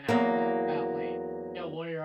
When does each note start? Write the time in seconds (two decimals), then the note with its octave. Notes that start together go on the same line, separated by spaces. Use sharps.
0.08 E2 F#3 A#3